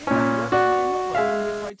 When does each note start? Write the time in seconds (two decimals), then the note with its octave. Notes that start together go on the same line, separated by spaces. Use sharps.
0.07 A#2 C#4
0.52 F#4 D5
1.15 G#3 E5 F5